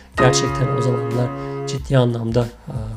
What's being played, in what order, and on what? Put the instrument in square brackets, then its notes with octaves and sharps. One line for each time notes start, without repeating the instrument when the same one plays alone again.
[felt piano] C#3 F4 D#6 A#6